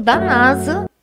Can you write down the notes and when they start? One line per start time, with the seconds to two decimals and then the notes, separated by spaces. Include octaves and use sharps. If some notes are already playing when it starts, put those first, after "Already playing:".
0.12 F#2 F#3 A3 E5
0.21 F#5